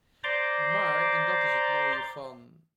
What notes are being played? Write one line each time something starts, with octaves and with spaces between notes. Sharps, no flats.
C5 D5 A#5 C6 D6